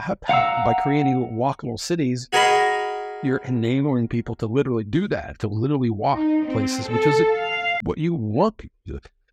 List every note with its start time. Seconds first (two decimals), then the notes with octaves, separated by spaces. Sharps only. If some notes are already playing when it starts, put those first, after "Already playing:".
0.29 F5 F#5 A#5 E6
2.33 F#4 G#4 A#4 D#5 A#5 B5
6.13 D#4
6.42 C4
6.86 A4
7.34 F5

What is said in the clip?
By creating walkable cities, you're enabling people to literally do that, to literally walk places, which is what you want people to do.